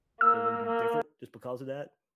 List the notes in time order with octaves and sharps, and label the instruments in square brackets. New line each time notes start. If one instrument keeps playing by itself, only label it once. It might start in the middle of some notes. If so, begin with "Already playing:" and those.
[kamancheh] A#3 [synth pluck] E6
[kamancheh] A#3